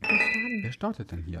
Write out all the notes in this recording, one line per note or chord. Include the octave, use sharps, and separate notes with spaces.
E7
D#7
D7
B6